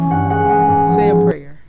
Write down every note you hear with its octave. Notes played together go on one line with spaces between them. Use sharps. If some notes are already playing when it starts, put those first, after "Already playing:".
Already playing: E3 C#4
G2 F#5
G#3 F#5
G#3 F#5
G#2
F3